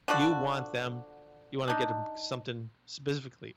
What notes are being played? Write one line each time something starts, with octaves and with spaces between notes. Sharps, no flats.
D3 F3 F#4 D5
D4 D#4